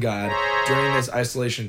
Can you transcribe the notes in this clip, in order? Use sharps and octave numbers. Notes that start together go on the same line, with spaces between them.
G#4 C5 C#5 E5 A#5